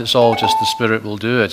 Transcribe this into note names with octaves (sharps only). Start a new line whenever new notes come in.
G#5
F#5
A5